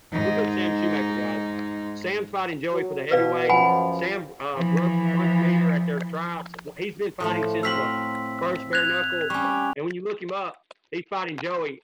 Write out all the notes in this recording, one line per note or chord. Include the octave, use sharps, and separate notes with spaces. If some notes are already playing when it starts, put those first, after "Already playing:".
G#2 D#4
F#3
B2 B4 D5 F5
F#2 F3 F#5 G#5 B5
E3 F3
A2 F3 A3
C4 F#4 F5 E6 B6 F#7
F#6 G#6 F7
G3 C#4 C#6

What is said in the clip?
Look up Sam Shoemaker, guys. Sam's fighting Joey for the heavyweight. Sam uh, broke the punch meter at their tryouts. He's been fighting since the first bare knuckle. And when you look him up, he's fighting Joey.